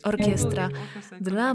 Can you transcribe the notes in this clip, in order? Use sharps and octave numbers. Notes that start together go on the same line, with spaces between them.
G#3
C#3
A2
G2
C#3